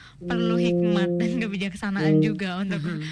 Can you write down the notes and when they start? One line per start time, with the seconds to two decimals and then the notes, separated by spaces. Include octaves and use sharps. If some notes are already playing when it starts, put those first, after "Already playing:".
0.22 F3
1.99 D#3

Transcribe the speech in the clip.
perlu hikmat dan kebijaksanaan juga untuk Mhm.